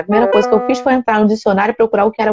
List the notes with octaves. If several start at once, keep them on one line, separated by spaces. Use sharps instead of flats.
G#4
G3
B4
B3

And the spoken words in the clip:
A primeira coisa que eu fiz foi entrar no dicionário e procurar o que era